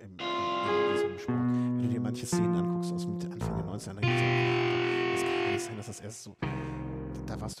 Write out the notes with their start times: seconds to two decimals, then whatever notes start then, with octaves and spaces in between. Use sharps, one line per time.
0.20 C2 F4
0.64 G#4
1.28 B2
2.32 F3
3.41 A1
4.03 B2 B3 F4 G4
6.42 C2 D#3